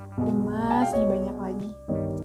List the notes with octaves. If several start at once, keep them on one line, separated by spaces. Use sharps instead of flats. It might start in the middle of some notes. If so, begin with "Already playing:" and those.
B1 B2 G#3
G5 A5
F5 G5
C#5 D#5
G1 G2 D#3 G3 C#5 D#5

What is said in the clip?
dan masih banyak lagi.